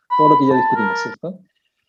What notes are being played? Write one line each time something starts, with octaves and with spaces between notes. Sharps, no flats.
B5
A5
A#4